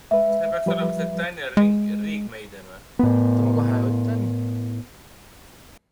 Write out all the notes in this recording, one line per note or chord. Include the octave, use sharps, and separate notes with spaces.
G#3 B4 E5
F3 G3 B4
G#3
A2 B3